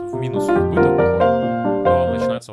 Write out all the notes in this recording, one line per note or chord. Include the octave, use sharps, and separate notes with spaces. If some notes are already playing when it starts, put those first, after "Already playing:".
Already playing: F4
C3
G3 D4
F4
F2 G4
D3 G3 C4 F4 A#4
F2 A#4 D5
C3 A#3 C5 F5
A#2
G3 D4
F2 C5 F5
C3 A#3
C5